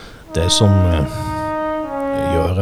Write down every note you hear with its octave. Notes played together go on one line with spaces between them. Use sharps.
D#4
D#4
C#4